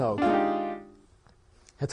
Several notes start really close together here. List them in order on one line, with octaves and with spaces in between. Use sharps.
D4 F4 G#3 D#4 G4